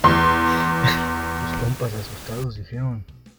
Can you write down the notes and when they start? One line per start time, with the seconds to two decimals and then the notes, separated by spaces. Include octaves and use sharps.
0.04 E2 C6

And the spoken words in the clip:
Sus compas asustados dijeron,